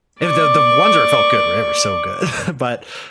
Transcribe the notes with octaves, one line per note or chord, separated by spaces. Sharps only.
D5 C#6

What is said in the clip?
If the the ones where it felt good were, were so good, but